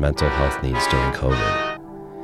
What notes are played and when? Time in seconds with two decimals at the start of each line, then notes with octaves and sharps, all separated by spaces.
0.16 A3 C#4 F#4 G4 A#4 B4
0.74 G#3 C#4 F4 G4 G#4 B5
1.30 A3 D#4 F#4 D#5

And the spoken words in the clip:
mental health needs during COVID.